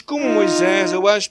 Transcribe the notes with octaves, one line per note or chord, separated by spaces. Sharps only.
D#4 F4